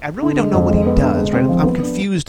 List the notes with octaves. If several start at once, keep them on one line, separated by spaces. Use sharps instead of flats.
D3
G#3
F2
G#3
B3
D3
G#3
C4
F3
B3
D4